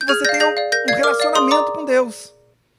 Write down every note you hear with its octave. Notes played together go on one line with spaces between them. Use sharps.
G6
G#4 F6 G#6
D5 F5 G6 A#6
C7
G#4 G6 A#6
D5 F5
A#4 G6 A#6
D5 F5 G#6 C7
A#4 D6 F6
D5 F5
G#4 C6 D#6
D5 A#5 D6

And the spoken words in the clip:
que você tenha um relacionamento com Deus.